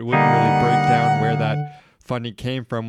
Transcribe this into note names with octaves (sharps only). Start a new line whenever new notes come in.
D3 G3 A#3 D#4 F#5